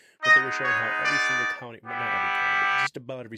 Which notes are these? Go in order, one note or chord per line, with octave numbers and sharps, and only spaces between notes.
G#3 B3 D#4 D#5
C#5
D5
G3 B3 E4 G4